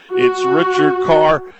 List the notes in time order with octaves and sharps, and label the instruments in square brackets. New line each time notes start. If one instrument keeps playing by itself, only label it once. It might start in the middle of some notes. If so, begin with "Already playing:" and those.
[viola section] F#4